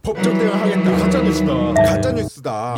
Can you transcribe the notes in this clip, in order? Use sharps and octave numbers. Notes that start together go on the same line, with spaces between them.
E3 F#3 G3 B4 F#5 A#5
D#2
G#2 C3 E5 A5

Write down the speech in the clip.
법적 대응하겠다. 가짜 뉴스다. 가짜 뉴스다.